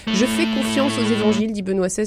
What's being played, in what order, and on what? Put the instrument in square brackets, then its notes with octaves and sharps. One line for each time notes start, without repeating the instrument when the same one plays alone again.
[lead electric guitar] A2 A3